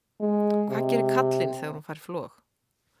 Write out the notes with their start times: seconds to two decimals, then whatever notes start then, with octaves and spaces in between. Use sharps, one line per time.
0.21 G#3
0.70 C3